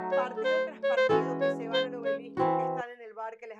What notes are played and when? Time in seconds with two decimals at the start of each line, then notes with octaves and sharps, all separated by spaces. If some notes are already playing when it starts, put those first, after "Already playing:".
Already playing: F#3 A3 D#4 F#4
0.12 C#5
0.37 A4
0.44 C5
0.84 C#5
0.97 C5
1.09 E3 G#3 C#4 F#4 A4
1.41 C#5
1.73 C5
2.05 C#5
2.37 E3 C4 E4 F#4